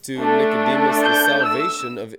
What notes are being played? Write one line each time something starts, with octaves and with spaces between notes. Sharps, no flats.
A3 D4 A4
G6
E6